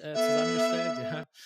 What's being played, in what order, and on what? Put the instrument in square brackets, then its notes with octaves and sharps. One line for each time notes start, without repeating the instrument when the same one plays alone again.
[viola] B3 A4 [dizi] E5